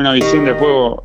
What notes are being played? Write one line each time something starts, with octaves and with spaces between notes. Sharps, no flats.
D#3 D#4 G4 D#5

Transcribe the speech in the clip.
una visión de juego